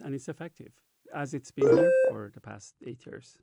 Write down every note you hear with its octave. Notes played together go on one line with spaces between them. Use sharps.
G#4
A#4
E4
C5